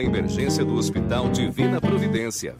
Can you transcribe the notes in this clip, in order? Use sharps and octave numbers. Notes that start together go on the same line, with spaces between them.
C2 F#2 G#3
G2 D#3 G3
C#2 F#2 A2
G#1 F#2 B2 G3
C3 A#3 B3
G2 D3 G3 A3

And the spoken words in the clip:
emergência do Hospital Divina Providência,